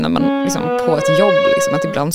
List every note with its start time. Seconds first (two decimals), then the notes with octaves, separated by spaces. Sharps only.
0.19 C#4
0.60 B3
1.01 C#5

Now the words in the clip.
när man liksom på ett jobb liksom, att mm. ibland